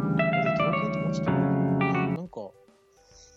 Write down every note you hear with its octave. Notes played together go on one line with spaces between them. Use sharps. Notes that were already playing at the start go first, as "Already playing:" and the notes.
Already playing: D2 C#3 E3 G3
E5
F5
E5
D5
C#5
F2 C#3 F#3 A3
G4
F#4